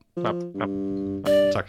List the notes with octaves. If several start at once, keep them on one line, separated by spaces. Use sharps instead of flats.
F3
G2
G2 D5